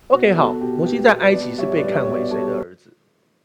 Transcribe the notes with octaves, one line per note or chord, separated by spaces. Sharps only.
B2 F#4
B2 F#4 A4
B2 G4
B3 G4
B2
B4 D5
B3
G3 C#5 E5
B4 D5
G3
C#5 E5
B2
B4 D5
G3 A4 C#5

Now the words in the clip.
OK，好，摩西在埃及是被看为谁的儿子？